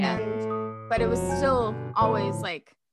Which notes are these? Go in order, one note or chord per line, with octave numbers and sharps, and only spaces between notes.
A2 A3
D#6
E1 F2 F3 F#3
G#5 G6
G2 B2 D3
A2 D3 F3 B3 C#5 A5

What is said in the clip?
And but it was still always like